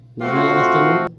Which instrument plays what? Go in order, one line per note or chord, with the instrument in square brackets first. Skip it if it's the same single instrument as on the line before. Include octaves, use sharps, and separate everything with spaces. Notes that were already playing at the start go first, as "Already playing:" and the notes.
[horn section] A3 C4 F4 F#4